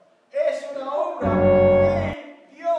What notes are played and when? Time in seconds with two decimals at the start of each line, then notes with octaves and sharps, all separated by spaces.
1.22 F#1 G2 F#3 C#5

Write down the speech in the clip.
Es una obra.